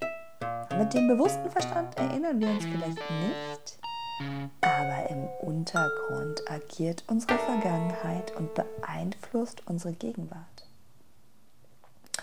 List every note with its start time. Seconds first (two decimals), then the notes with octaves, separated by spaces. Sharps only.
0.02 E5
0.41 A#2
0.71 C#3
0.96 D#5
1.25 C#3
1.59 B2
1.98 C3
2.43 A4 C5
2.60 E3
2.97 A4 D5
3.84 A#5
4.20 C#3
4.63 C5 F#5
5.76 A4 F6
7.29 A3 D4 G4 A#4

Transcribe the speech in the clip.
Mit dem bewussten Verstand erinnern wir uns vielleicht nicht, aber im Untergrund agiert unsere Vergangenheit und beeinflusst unsere Gegenwart.